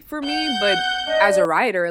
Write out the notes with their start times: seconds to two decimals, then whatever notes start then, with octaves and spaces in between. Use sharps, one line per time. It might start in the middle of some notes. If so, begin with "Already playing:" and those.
0.24 F#5 G6
0.64 F#6
1.07 D4 D#5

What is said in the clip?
for me, but as a writer,